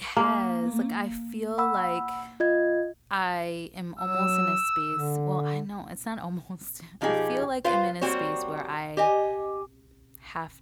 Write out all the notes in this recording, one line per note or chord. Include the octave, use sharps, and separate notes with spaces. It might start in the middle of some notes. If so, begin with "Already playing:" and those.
A#3
F#5 B5 E6
F4 D#5 G#6
F#3 E6
D3
B2 F3 D#4 G4 G#4
F4 B4 C5 F5
G3 A#3 C4 F#4 C5 C#5
G4 D#5 G#5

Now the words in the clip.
has. Like Mm-hmm. I feel like I am almost in a space. Well, I know it's not almost. I feel like I'm in a space where I have